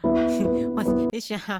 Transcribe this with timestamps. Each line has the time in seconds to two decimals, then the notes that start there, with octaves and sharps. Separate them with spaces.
0.04 B3 E4 B4
0.45 B3 E4 B4
0.85 B3 E4 B4